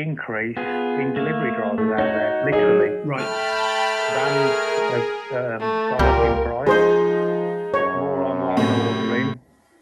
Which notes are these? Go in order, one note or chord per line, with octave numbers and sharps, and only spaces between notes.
B3 F4 G#4
A3 A#3
A3
D#4 F#4 C#5
F#3 D#4 G#4
A3 G5 A5 B5 F6
G#4 A#4
A3
C#2 A#2 G3 A#4
F3 G#3 D#4 G#4 C5
F#2 C#5
A2 C3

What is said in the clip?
increase in delivery drivers out there, literally. Right. Vans have um, gone up in price, more online ordering,